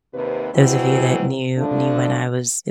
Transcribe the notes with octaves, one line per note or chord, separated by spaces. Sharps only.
D#2 C3 B4
E3 F#3 G#3 C4 E4 F#4
D3 F3 A3 D4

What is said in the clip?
Those of you that knew knew when I was